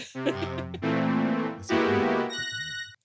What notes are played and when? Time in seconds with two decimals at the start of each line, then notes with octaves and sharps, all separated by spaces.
0.14 C3
0.82 A#2 E3 A3 C4
1.69 G#3 A#3 B3 E4 F#4 G4
2.29 F#6 A#6